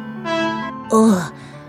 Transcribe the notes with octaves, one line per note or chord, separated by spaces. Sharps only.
E4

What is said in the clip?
おう